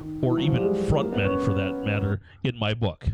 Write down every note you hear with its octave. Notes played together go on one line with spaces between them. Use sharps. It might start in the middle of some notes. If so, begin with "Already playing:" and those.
Already playing: D#3
E3
F#3
F3
G3
G#3
A#3
B3
C#4